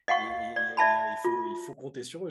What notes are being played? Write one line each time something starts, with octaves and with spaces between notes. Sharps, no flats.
D#5 F5 F#5 C#6
D5
D5 E5 A5 B5
F4